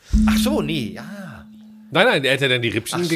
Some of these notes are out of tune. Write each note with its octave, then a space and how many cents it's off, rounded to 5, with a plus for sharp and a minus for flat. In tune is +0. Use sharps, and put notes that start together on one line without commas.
A3 -35